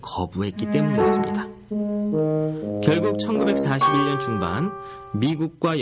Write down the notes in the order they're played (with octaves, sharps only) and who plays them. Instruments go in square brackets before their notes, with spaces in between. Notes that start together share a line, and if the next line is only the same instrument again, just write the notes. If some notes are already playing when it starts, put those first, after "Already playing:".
[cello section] G#3
[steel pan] F#4 A4
[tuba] G#3
D#3
G#2
C#2
[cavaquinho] G4 C#5 C#6